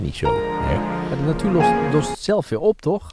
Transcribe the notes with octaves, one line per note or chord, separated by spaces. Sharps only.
D3 F3 G#3 A#4 A#5
E2 C#3 F3 A#3
G#4 G#5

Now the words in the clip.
niet zo. Hè? Maar de natuur lost, lost het zelf weer op, toch?